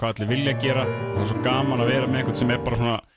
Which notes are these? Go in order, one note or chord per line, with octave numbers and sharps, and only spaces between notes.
E5
A#2 D5
A#2 C#5
A#2 B4
A#2 A#4
A#2 G4
A#2 E4
G2 D4
G2
C#4
D3
A#3
G2 B3
G2 A#3
D3 G3
E2 A#3